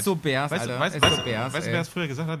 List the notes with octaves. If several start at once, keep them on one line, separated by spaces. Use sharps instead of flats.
F7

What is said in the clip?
ist so Bears, weißt, du- Alter. Weißt, Es weißt, so du- Bears, weißt du, wer es früher gesagt hat?